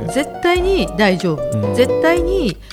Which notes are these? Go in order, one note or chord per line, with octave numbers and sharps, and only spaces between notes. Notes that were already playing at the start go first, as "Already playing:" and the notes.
Already playing: A#2 F#3 A#3
F5
F5
F#5
F#2 D3 G#3 F5
D5
D#5
F5
D5
D2 D3 F3 B4
B4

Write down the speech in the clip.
そう絶対に大丈夫、うん。絶対に